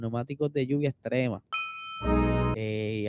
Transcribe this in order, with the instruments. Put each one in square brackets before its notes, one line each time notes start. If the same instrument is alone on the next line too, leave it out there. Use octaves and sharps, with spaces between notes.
[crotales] E6 D#7
[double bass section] B1 [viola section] G#3 D#4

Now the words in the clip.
neumáticos de lluvia extrema. Eh,